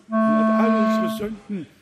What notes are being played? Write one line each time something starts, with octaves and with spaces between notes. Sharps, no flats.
A3